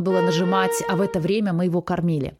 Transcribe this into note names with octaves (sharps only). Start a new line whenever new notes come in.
A#4
A#4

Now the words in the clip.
было нажимать, а в это время мы его кормили.